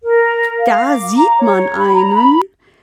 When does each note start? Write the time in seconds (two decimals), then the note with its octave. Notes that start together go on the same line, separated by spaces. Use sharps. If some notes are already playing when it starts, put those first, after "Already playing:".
0.04 A#4
0.59 F5
0.90 D6
1.16 A#5
1.40 C#5
1.77 B5
1.94 A#5
2.14 B5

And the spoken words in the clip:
da sieht man einen,